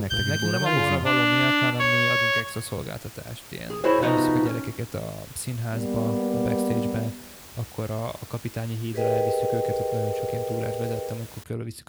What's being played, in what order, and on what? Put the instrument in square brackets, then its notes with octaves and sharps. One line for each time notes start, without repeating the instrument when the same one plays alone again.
[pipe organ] G6
F4
D4
C#5
[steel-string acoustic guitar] G#4
E4 F#4 G#4 C5 C#5
C3 F3 B3 D#4 F#4
C#4
[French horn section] G3 A#3 B3
[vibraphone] G4 G#4 A#4 B4 D#5 G5